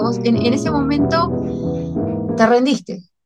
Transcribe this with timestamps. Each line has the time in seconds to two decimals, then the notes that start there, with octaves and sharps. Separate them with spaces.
0.01 B2 G3 A#3
0.33 A#2 G#3 C#4 E4
0.65 D#2 D#3 A#3
0.97 E2 B2 G3 C#4 E4
1.30 C#2 C#3 E3 G3 B3
1.63 E2 C#3 E3
1.95 G#2 E3 A#3 E4
2.28 E3 A#3 E4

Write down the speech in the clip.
vos en, en, ese momento te rendiste.